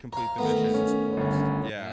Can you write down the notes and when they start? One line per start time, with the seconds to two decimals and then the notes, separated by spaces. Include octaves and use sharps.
0.13 C#5 F5 A#5
0.38 D#3 A3 B3
0.74 C#4
1.17 G1 C#4